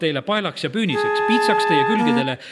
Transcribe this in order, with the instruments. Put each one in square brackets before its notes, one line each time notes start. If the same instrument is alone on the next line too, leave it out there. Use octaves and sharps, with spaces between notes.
[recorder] G#4 [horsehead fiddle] A5
[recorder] A#3